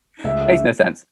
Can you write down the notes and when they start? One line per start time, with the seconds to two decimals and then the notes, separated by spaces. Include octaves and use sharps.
0.24 C#2 E5
0.41 E5
0.50 C#4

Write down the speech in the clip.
Makes no sense.